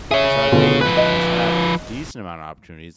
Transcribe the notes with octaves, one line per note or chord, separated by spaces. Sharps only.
G#4 C#5 E5
B2 D3 F4
F3 B4 F#6
D#5